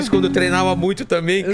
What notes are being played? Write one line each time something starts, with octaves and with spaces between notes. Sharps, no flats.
F#1 C#4